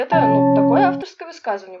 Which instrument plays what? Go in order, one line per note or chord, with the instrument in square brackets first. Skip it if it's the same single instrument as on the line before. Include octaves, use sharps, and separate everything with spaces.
[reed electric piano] C3 F3 A5 [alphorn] C#4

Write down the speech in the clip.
это, ну, такое авторское высказывание.